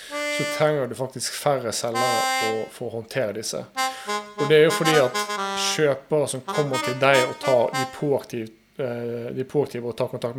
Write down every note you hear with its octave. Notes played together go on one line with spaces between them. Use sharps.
D4
C4
C4
G#3
G#3
G#3
C4
B3
G#3
G#3
G3
G3
G#3
D#4
D4
D#4
D4
C4